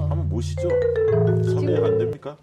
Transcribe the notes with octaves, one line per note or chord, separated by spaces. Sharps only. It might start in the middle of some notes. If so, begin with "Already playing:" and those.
Already playing: F2 D3
C5
B4
A#4
A4
A2 E3 G#4
F#4
F#4
A4
A#4
A4